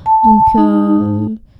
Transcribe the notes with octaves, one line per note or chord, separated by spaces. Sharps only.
A5
D#4